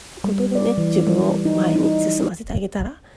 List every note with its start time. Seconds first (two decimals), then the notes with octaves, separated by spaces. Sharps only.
0.24 G3
0.55 D5
0.78 E3
1.07 G3
1.45 D#4
1.76 D#4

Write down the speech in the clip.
ことでね自分を前に進ませてあげたら